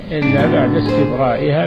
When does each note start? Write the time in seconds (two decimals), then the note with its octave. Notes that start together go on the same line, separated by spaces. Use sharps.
0.22 G#2 D4
0.38 A2 D3 A#3 B3 F#4
0.85 G#4 C5